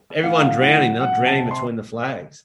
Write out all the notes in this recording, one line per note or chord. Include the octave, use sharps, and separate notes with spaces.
A2 F5
F#3 F5
A2 F#5
F#3
F#3 F#5
C3
A5
C3
C6